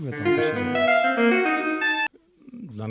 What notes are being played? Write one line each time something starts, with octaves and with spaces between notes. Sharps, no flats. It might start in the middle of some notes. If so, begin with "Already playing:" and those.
D3
F4
D#3
B3
E5
F5
C4
A#3
F#4
D#4
D#4
A5